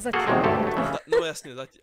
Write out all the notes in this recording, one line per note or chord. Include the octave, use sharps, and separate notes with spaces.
A#3 F#4 G#4 A4 F5 F#5
E2 C3 D#3 F#3 G#3 C4
D2 G2 A3 G4 A4
F#3 A3
C#3 E3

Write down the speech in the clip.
Zatím. To ta, no jasně, zatím.